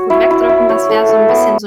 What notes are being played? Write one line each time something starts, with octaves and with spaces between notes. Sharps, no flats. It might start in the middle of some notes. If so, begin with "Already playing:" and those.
Already playing: F#4 C#5
E4
E4
E4
C#5
A4
A4
B3